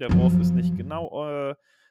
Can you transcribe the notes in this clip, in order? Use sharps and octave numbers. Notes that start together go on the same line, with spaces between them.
F#2 F3